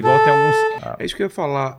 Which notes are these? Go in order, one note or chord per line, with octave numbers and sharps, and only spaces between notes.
A4